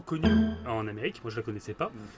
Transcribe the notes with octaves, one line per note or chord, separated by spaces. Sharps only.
E2 A3 G6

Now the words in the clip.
connue en Amérique. Moi, je la connaissais pas,